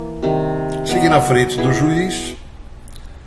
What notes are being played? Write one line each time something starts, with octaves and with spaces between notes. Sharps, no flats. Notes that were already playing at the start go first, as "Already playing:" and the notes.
Already playing: E3 A#3
C3 D#3 G3
B2 F#3 B3
B3 E4 G#4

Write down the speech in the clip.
Cheguei na frente do juiz,